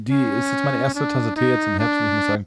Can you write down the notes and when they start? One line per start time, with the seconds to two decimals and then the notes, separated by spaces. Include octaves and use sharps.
0.10 C#4
0.95 D4
1.36 D#4
1.79 D4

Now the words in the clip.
die ist jetzt meine erste Tasse Tee jetzt im Herbst und ich muss sagen,